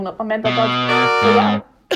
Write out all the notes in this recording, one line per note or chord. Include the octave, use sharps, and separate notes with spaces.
B2
F#4 A#4 D5
G#2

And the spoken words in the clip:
Op het moment dat dat voor jou